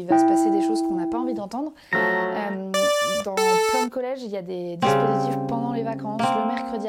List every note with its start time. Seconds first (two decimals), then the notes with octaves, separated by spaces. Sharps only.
0.10 E4 G5
1.93 F3 F#3 A3 A#5
2.74 D5
3.37 A4
4.82 C#3 G3 C4
6.19 A#3 C4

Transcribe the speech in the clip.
il va se passer des choses qu'on n'a pas envie d'entendre. Euh, dans plein de collèges, il y a des dispositifs pendant les vacances, le mercredi